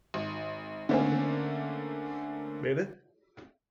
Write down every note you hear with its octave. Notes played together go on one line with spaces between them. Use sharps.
G#1
D3 A3 A#3 C4 C#4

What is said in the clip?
Ja. Mette?